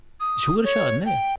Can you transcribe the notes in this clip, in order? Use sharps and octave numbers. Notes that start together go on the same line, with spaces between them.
D#6
C#5
G5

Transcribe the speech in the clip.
Das ist schön, ne?